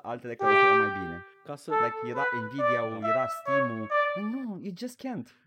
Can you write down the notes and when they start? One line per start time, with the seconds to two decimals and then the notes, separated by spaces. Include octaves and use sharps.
0.40 G4
1.71 A4
2.15 B4
2.59 D5
3.03 E5
3.46 C#5
3.91 D5